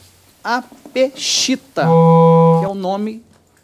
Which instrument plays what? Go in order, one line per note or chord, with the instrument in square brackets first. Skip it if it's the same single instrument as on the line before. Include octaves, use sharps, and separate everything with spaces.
[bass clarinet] E3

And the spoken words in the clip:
a Peshita, que é o nome